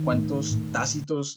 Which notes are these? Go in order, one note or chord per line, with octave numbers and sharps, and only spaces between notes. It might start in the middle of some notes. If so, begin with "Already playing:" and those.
Already playing: D#3
A2
A2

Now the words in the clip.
¿cuántos tácitos